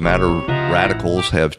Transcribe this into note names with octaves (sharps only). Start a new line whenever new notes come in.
F1 G4 C#5
C4
C#3 F3 F4 D#5 E5 F#5 A#5
A1 E4
G4 D6